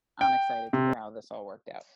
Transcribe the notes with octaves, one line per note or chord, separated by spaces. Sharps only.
G5
C3